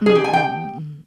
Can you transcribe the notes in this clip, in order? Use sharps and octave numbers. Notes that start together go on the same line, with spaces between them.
G#4
G4
G#5
G5